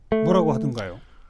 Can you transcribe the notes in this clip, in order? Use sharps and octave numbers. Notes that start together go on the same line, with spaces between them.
A3